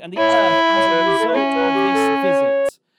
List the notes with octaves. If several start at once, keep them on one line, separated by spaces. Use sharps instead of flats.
E4 C#5
C#5
B4
G4
A4
B4
C#4 C#5
B4
G4
A4
C#5